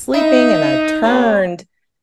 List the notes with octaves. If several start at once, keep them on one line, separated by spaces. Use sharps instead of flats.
D#4 E5
A#3 C4 C#4 G4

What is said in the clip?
sleeping and i turned